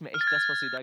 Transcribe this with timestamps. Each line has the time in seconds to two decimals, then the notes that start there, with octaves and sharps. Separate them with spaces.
0.14 F6
0.21 A6
0.27 G#6